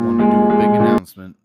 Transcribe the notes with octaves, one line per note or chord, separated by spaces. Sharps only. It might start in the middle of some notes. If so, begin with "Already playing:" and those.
Already playing: A#2
G#3
G#3
A#2